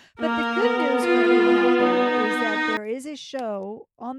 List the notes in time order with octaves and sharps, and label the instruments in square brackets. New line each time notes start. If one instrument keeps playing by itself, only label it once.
[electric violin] A#3 [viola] A#4
[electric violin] B3
[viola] F4
D#4